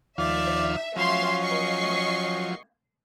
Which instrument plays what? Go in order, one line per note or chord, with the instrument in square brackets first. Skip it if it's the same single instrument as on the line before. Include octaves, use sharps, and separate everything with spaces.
[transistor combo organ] D#2 F3 F5 [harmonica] D5 [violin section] E5
[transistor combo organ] F3 F#3 [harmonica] C#4 [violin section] E5 F5 C6
[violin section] D#5 C#6 C7